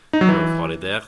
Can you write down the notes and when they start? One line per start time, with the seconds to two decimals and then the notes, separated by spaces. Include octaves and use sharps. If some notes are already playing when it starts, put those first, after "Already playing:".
0.13 D#4
0.21 F#3
0.29 E3